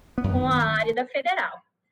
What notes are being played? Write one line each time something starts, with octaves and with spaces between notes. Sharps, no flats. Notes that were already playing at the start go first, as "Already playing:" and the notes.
B3
F#2
D#3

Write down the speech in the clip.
com a área da Federal.